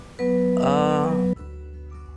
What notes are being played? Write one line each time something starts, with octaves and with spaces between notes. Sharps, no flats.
F#3 B3 B4
F#3
F#3
F#3
B3
F#3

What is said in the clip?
uh,